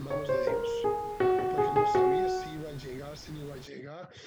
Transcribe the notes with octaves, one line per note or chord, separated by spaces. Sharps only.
C#5
C5
A#4
G#4
F#4
F#4
G#4
G#4
F#4